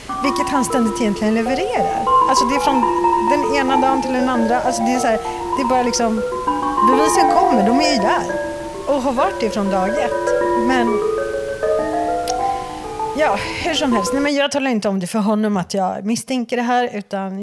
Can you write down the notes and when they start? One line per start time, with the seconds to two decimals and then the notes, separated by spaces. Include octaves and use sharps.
0.09 C#4 D6
0.24 F4 C#6
0.39 C#4 B5
0.55 F4 B5
0.70 A#4
0.85 F4
1.00 F4
1.15 A4
1.30 A4
1.46 C5 F#5
1.61 C5
1.76 A4 G5
1.91 E4 G5
2.07 B4 C6
2.21 E4 B5
2.37 G4 B5
2.52 B4 G#5
2.64 E4 A5
2.74 A#5
2.83 F4 B5
2.98 F4
3.04 A#5
3.12 F4 B5
3.28 F4 A#5
3.43 A4
3.58 F4
3.68 G#5
3.73 E4 A5
3.89 E4 G#5
4.04 C5
4.19 E4 C#5
4.34 E4 D5
4.49 E4 D#5
4.64 F4 F5
4.81 F4 G5
4.95 A#4 F#5
5.10 A#4
5.25 F4 A5
5.41 F4 A#5
5.53 F#4 B5
5.64 A#5
5.71 F#4
5.87 B4
6.01 B4
6.17 B4
6.32 F#4
6.47 D4 B5
6.62 D4 C#6
6.77 F4 C6
6.92 A4 G#5
7.07 F4
7.15 G5
7.22 D4
7.29 F5
7.38 F4 F#5
7.53 C5
7.60 F5
7.68 F4
7.83 C5 E5
7.99 F4
8.14 F4
8.29 E4 D5
8.44 E4
8.60 E4
8.74 G4
8.90 E4
9.05 E4
9.17 D5
9.20 F4 C#5
9.35 F4
9.50 C5
9.65 F4 C#5
9.81 F4 C#5
9.89 D5
9.97 A4
10.11 F4 C#5
10.27 B4 D5
10.41 F4
10.57 F4
10.73 F4
10.87 G#4
11.02 A4
11.18 C#5
11.33 C#5
11.49 C#5
11.63 A4 D#5
11.79 D#4 E5
11.93 D#4 F5
12.08 B4
12.24 B4
12.29 F#5
12.39 F#4 G5
12.55 F#4
12.69 D#4
12.84 A4 G#5
12.99 A4 A5
13.15 A4
13.30 C5 B5
13.45 E4
13.61 C#4
13.76 B4
13.92 F#4
14.07 B4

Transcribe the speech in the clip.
Vilket han ständigt egentligen levererar. Alltså det är från den ena dagen till den andra. Alltså det, är så här, det är bara liksom, bevisen kommer, de är ju där. Och har varit det från dag ett. Men Ja, hur som helst. Nej, men jag talar inte om det för honom att jag misstänker det här, utan